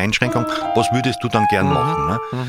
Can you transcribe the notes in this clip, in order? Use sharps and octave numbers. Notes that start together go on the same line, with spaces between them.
D#4 E4
F5 G5
G#5
A4 D6 F7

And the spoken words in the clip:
Einschränkung, was würdest du dann gern machen? Ne?